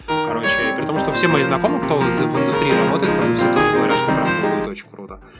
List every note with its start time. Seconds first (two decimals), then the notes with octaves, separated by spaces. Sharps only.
0.09 D#3 A#4
0.27 A#3 D#4
0.43 G3 C#5
0.62 C4 G4
0.79 D#3
0.96 G3 C4 D#4 G4
1.13 A#2 C5
1.31 F3 A#3 C#4
1.49 F3
1.66 A#3 F4
1.83 C3
2.01 F3 A#3 F4
2.17 D#3
2.34 A#3 C#4
2.52 C#3 A#4
2.70 F3 G#3 C4
2.87 C#3
3.04 F3 G#3 D#4
3.21 A#2
3.39 G3 C4 F4
3.56 D#3 G#4
3.73 G#3 C4 D#4
3.90 C3 A#4
4.08 D#3 G3 C4 D#4
4.25 F3 C5
4.43 G#3 D#4 G4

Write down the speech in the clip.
Короче, и при том, что все мои знакомые, кто в индустрии работает, как бы все тоже говорят, что прям, ну, будет очень круто.